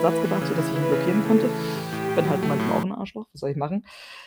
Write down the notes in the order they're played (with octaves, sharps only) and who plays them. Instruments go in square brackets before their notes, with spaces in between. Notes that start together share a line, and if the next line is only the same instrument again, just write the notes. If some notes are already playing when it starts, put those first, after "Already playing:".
Already playing: [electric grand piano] A3 E4 [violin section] B4
[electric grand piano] E3
E3
C#3
E4
[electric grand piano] E4 [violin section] B4
[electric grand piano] C#3
E3
[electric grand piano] A3 [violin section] A4
[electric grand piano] E3
E3
[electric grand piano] A2 [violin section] G4
[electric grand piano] A2
A2
F#3
A3
A2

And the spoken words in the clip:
Satz gebracht, sodass ich ihn blockieren konnte. Ich bin halt manchmal auch 'n Arschloch, was soll ich machen?